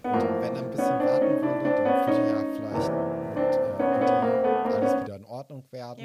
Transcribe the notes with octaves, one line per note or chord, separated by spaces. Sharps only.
B3
A1 A2 F3 A#3 C4
B3 C#4
C4 D4
C#4 D#4
D4 E4
C4 D4
B3 C#4
C#4 D#4
F#1 E2 C3 E3
C4 D4
B3 C#4
C4
B3 C#4
A#3 C4
A3 B3
A#3 C4
B3 C#4